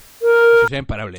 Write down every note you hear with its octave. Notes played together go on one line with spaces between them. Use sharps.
A#4